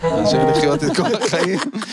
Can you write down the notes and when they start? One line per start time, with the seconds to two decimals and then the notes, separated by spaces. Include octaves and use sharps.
0.03 E3
0.10 F#2
0.17 G#2
0.24 G#3
0.31 D#3